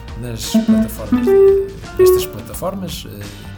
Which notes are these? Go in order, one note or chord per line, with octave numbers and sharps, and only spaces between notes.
A3
A3
B3
G4
F#4